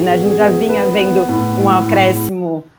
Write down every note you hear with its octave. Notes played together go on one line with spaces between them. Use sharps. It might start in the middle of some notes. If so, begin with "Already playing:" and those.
Already playing: A2 E3 B3 F#4 G#4
B3
G#4
B3
B3 B4
B3
A2
G#3
A2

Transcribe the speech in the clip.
né? A gente já vinha vendo um acréscimo